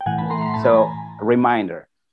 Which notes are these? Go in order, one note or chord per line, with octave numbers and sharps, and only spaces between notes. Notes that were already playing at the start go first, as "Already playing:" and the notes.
G5
A2 E3 F#5 G#5
A5 B5
A#5 C6
A#5 C6
A2 E3 A5 B5
A5 B5
G#5 A#5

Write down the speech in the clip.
Yeah. So reminder